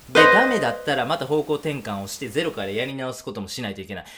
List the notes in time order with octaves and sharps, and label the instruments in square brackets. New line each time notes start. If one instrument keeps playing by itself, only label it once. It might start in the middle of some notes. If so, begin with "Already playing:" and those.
[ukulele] B4 C5 D#5